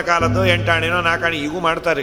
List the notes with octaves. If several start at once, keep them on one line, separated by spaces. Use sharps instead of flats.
C2 G#2 B3 G#4 F#6 C#7
F#4